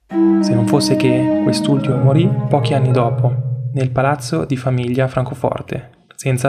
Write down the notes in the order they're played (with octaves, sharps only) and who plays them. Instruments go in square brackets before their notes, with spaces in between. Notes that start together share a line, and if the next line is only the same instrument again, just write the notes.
[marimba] G3 [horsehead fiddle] E4
[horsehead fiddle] D#4
[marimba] G#3
A#3
D#3
C#3
C#3
[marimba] B2 [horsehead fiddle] C#4
[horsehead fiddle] G#3
[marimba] A#2 [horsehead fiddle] G#3
[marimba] C#3
B2